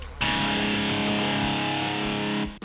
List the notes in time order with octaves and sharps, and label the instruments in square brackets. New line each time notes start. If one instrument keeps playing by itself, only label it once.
[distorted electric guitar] G#2 C#3